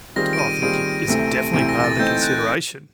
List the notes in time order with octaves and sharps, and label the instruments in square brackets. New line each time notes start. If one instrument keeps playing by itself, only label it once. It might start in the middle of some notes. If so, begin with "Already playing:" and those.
[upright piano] D#3 G3 C4 F4 G#4 [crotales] A#6
[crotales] D7
D#7
[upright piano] D#3 G3 C4 F4 G#4 [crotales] D7
[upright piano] D2 C3 E3 A3 C4
[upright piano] D2 C3 E3 A3 C4 [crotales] D7
[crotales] A#6
A#6
A6
[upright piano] E3 A3 C4 D#4 [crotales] G6
[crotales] F#6